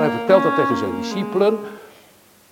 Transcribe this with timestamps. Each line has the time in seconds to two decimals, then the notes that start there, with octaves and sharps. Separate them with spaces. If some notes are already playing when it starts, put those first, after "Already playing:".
Already playing: A#3
0.30 C#4
0.70 A#3
1.11 G#3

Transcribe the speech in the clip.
Hij vertelt dat tegen zijn discipelen.